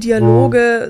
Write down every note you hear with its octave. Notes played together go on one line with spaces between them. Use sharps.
A#2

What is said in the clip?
Dialoge